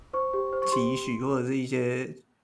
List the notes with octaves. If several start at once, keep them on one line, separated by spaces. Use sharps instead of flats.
C5 C#6
G4
C5
C#6
G4 C6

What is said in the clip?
期许或者是一些